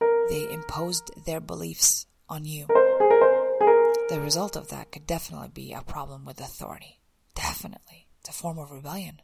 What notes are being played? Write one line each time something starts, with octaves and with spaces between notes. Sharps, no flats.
A#4
A#4
C5
G#4
A#4
C5
G#4
A#4